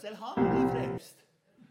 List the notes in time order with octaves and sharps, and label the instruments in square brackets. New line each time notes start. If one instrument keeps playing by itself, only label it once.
[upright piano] C2 A#2 F3 G4